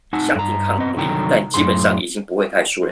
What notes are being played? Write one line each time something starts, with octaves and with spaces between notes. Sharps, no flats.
D#4 F#5 G#5 A5
G2 A#5
B3 C4 D#5
C2 D3 D#3 F#3 G5 A#5
F#2 A2 G#4 C6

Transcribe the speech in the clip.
相提抗礼，但基本上已经不会太输了。